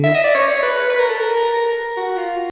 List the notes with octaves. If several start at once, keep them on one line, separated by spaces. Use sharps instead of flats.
E5
D#5
D5
C#5
B4
B4
A#4
A4
A#4
F#4
F4